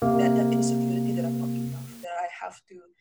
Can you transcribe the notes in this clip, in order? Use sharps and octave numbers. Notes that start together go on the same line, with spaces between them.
C3 A#3